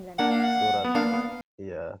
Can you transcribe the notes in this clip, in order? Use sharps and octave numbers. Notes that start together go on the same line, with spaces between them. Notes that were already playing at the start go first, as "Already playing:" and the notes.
A#3 D4 F#5
F5
F#5
B3
A#3 D4 F5
B3